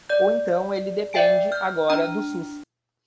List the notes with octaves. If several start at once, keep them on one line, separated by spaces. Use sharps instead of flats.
D5 G6
D5 E5 G5 G#5 D7
F6 G6
D4 A#5 F6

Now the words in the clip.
ou então ele depende agora do SUS.